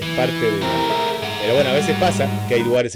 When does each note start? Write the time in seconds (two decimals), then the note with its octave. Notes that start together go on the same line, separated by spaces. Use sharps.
0.02 E3
0.61 E3 A3 C4 G4 A#4
0.90 G#4 E5
1.22 G#2 F#5
1.57 G3 F#4
2.57 D#3 B3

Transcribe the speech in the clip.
es parte de la... Pero bueno, a veces pasa que hay lugares